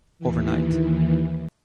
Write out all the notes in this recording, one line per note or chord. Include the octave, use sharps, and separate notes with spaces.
D#2 E3